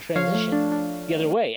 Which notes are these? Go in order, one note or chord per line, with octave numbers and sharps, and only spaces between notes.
F3 C#5 F5
A3
D4
D4